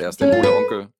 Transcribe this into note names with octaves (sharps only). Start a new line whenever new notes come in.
C#4
F4
B4